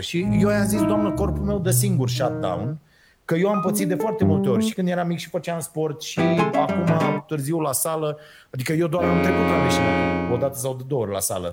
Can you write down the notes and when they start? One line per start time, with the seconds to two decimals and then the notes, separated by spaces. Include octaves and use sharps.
0.20 A1 G#3
0.74 D#4 E4
1.16 D2
1.61 B2
2.17 D#3
3.54 D#6
3.67 G#3
3.79 D4
4.00 A4
4.22 G2
4.34 G3
4.56 A3
6.18 G2 B3 E4 G4
6.37 C3 G#3 A4 G#5 C6
6.53 G3 C#4 E5
6.69 F#2 G3
6.87 A2 D3 E3 F#3
7.00 D3 G3 A#3 D4 D#4 A4
8.99 F2 C#3 D#4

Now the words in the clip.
Și eu i-am zis, doamnă, corpul meu de singur shutdown, că eu am pățit de foarte multe ori și când eram mic și făceam sport și acum târziu la sală, adică eu doar anul trecut am leșinat o dată sau de două ori la sală.